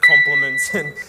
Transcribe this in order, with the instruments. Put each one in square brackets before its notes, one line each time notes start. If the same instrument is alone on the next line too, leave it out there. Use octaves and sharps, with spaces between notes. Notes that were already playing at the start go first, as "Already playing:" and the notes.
[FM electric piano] B6